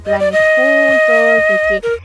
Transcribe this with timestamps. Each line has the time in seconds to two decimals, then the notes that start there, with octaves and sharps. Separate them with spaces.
0.06 D#5
0.19 D5
0.32 D#5
1.83 A#4